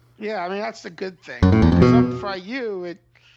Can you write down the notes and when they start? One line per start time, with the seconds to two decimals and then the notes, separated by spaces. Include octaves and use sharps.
1.43 F#2
1.52 A2
1.62 E2
1.72 F2
1.82 B2